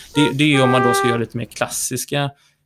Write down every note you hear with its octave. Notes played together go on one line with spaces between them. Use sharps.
A#4
G4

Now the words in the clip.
Det, det är ju om man då ska göra lite mer klassiska